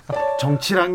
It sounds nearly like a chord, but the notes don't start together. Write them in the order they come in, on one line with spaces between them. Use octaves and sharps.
D5 A5 C#5